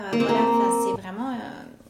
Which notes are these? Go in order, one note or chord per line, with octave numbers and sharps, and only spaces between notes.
A#3
C4
A#3